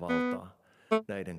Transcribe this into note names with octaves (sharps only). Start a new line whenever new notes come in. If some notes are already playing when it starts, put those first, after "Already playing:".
B3
A3